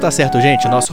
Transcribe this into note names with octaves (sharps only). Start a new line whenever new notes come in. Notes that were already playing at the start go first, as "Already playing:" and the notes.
Already playing: C#3 F3 G#3 C#4
F#5
F#3 A#3 D#4